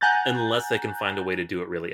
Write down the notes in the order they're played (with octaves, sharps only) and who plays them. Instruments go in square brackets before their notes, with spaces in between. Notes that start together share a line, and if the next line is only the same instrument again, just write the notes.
[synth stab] F#5 G#5 A#5 F#6 G6 A6